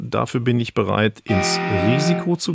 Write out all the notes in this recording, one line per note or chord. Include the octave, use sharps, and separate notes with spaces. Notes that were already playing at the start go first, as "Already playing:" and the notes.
F3 G4 D#5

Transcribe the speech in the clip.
dafür bin ich bereit, ins Risiko zu